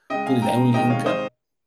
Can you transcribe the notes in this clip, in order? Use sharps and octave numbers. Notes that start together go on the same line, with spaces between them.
C#3 G#3 D#5 G5
F5 G#5
G5 A#5
C3 D#3 G#3 D#5 G5
C#5 F5
C5 D#5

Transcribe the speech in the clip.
Tu gli dai un link